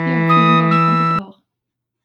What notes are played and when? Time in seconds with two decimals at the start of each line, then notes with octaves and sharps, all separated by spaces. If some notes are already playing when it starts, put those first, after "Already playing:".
Already playing: E3
0.29 D#6
0.71 E6